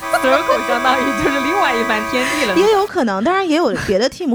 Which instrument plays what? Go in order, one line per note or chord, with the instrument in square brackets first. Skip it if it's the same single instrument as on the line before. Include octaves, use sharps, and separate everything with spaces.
[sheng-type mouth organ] E4 C#5 G5 B5 D6 D#6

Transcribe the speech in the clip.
circle，相当于就是另外一番天地了。也有可能，当然也有别的 team。